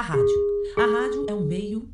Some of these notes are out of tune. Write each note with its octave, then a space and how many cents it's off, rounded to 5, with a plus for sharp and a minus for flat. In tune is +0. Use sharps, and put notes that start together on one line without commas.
G#4 -30
G#4 +20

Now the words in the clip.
rádio. A rádio é um meio